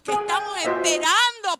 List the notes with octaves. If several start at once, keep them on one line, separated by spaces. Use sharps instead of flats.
G#4 G#5
G5 G#5
F4 F#4 C5 D#5 E5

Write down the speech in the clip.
que estamos esperando